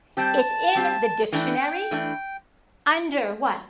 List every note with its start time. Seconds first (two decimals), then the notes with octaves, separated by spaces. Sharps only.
0.17 G3 C4 G4 A5
0.75 G3 C4 G4
1.32 E3 A3 D4 G5
1.91 E3 A3 D4